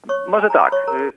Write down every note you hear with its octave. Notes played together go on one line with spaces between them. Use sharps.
C#5 C#6
G#5
A#5
B5
C#5 C#6
A#4 A#5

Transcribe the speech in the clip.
może tak.